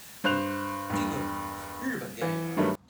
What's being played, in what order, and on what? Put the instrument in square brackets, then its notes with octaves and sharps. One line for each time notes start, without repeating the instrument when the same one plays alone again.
[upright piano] G2 C5 F#6 F7
E1 G2
E3
G2 D#3 F#3 G3 A3 B3